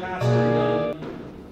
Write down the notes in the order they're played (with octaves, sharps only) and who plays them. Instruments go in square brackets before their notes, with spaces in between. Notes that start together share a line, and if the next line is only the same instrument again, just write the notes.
[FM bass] B2 [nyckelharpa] A#3 [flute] G#4 [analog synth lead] D5